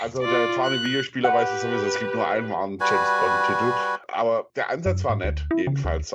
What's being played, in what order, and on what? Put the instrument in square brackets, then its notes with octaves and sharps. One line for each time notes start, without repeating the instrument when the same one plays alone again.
[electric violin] F4 D5
F#6
[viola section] G4 B4 [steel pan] F#5
[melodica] G3 F#4 B4 G#5
[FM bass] F#2
G#2
D2
E4
C#3
D2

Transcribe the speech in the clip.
Also der erfahrene Videospieler weiß es sowieso, es gibt nur einen wahren James Bond-Titel. Aber der Ansatz war nett, jedenfalls.